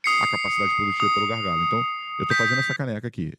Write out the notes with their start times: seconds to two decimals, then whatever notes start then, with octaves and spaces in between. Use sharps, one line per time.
0.04 D#6 C7 C#7
1.00 D#6
2.30 G6 B6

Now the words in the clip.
a capacidade produtiva pelo gargalo. Então, eu estou fazendo essa caneca aqui.